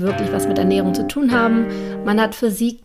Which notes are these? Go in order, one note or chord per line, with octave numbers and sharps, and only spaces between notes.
G2 C3
D#3 G3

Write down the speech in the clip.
wirklich was mit Ernährung zu tun haben. Man hat Physik,